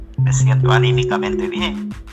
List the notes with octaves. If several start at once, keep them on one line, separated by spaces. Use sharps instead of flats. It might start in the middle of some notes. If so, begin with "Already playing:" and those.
C3
C3
F#4
F#4
G#3
F4
G#3